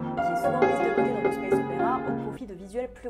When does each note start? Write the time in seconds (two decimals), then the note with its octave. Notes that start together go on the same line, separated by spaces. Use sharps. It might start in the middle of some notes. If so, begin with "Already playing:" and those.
Already playing: F2 D#3 A#3
0.17 F5
0.44 F2 D#3 A#3 C#5
0.62 G#4
0.80 F4
0.98 D#2 C#3 G#3 G#4
1.25 G#4
1.52 D#2 C#3 G#3 G#4
1.79 F4
2.06 C#2 C#3 A#3